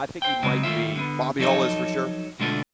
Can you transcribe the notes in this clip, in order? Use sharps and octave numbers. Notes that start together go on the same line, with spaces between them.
C5 G5
C#3 F#3 G#3 C4
D#3 A3 F4 E5
D3 A#3 B3
F3 F#3 D#4 A4 C#5 D#5
B2 D3 G#3 A3 D4 F4